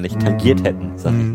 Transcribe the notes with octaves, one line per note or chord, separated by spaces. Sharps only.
A2
F#2
F#2